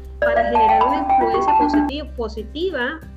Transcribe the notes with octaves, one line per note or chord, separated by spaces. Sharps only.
D5
F5
A5
G5
B5
C#4
G5
F4
G4
A5
D4
D4